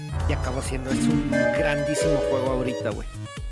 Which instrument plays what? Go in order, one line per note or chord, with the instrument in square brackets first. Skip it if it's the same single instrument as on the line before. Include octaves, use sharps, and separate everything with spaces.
[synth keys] A1 E2
C#3 A#3 D4
D5 D#5 G#5 G6 A6 C7
D#4 G#4 B4 C#5 D5